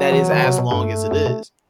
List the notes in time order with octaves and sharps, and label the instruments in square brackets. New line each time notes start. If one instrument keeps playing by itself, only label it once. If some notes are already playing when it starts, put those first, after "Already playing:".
Already playing: [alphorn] F#3
[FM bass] E3
D#3
C3
B2
[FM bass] G2 [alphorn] A3
[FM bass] F#2
B2